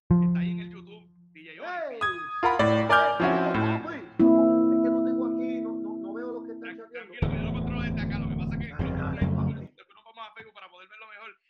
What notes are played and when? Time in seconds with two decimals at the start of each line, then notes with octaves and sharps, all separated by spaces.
0.11 F3
2.01 D#6 G#6
2.43 F4 A#4 F#5 B5
2.59 A2 D5
2.89 A#4 D5 G#5 D6 F6 G6
3.20 F3 C4 C#4 E4 F#4
3.54 A2
4.20 A#3 C4 E4
7.22 D1 E2 D3
8.79 G1 F2 C#3
9.21 F2 C#3 F#3 A3